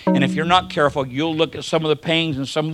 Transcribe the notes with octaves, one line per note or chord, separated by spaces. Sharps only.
F#3 D#4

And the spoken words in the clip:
And if you're not careful, you'll look at some of the pains and some of